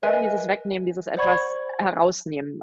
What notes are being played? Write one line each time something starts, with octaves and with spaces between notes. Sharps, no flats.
A#4 B4 D#5 E5 G#5
C5 D5 F#5 B5 C#6 G#6